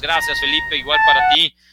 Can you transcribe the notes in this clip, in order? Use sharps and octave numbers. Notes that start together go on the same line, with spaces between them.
A#5
A5
F#5